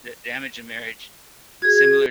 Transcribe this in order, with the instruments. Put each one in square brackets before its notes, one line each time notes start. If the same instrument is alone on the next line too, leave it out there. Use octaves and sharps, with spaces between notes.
[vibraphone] F#4 G#4 [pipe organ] G#6